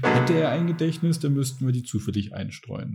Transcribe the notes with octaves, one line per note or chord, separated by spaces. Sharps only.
A#2 D3 F#3 G#3 B3